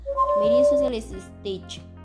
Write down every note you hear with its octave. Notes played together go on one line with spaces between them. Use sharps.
C#5
C6
D5